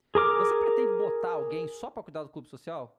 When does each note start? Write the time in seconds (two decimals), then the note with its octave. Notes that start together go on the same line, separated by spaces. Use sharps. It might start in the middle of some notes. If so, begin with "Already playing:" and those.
0.15 G#4 A#4 D6 F6